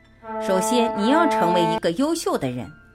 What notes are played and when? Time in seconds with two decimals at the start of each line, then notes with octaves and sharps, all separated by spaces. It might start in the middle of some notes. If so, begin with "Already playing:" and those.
0.24 A3
0.96 A3